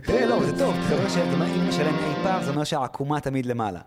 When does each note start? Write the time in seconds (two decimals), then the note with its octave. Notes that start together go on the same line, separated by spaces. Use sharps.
0.08 A#2 C4
0.16 C3
0.24 A#2
0.34 F2
0.60 F3
0.74 G3
0.87 F3
1.00 D#3
1.13 F3
1.30 G3
1.48 G3
1.65 F2 F3
1.83 D#3
1.91 G2
2.01 F3
2.10 G2
2.17 A#2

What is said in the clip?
תראה, לא, זה טוב, כי זה אומר ש... זה אומר, אם אני שלם אי פעם, זה אומר שהעקומה תמיד למעלה.